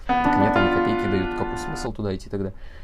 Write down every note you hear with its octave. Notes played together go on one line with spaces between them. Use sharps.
B3
D4
D4
F4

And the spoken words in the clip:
Так нет, они копейки дают. Какой смысл туда идти тогда?